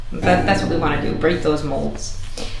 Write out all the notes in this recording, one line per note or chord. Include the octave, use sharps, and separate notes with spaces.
F#2 B2 D4 D#4 G4 G5